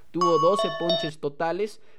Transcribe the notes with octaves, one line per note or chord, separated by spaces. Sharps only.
C#6
E5
E5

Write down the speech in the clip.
Tuvo 12 ponches totales,